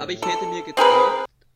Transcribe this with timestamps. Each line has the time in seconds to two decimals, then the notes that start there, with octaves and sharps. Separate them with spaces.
0.22 A4
0.77 C4 G#4 A#4 B4